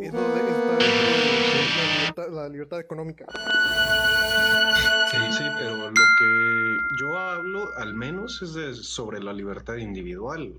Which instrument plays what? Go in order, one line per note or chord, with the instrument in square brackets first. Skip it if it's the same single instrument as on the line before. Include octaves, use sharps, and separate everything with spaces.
[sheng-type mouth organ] A#3 B3
[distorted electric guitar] E3 G3
[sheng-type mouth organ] D#4
[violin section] A3 F#6
[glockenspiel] F6 C7